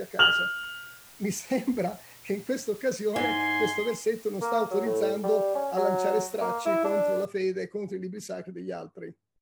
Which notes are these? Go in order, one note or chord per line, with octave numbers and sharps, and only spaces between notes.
F6 F7 F#7
G#2 G#5 C6
A#3
F#3
A2
G3
C#4
F#3
A#3
E4
D4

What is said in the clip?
a casa. Mi sembra che in questa occasione questo versetto non sta autorizzando a lanciare stracci contro la fede e contro i libri sacri degli altri.